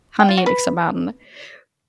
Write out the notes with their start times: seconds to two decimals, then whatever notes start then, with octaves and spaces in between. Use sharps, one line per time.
0.20 G5
0.29 F4
0.37 F#4
0.46 B4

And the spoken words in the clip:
Han är ju liksom en,